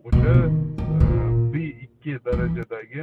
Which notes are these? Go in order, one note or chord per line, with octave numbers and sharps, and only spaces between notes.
B2
D#3
D#3
A#2
E3